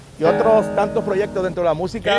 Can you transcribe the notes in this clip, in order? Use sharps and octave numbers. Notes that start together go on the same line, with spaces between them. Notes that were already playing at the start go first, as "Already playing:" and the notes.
E2 D#3 G#3 D#4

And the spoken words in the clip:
y otros tantos proyectos dentro de la música.